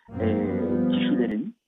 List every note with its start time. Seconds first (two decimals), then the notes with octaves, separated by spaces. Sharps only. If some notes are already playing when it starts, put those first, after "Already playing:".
0.10 F#2 A#3 C4
0.46 F3 G3 B3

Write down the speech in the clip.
e, kişilerin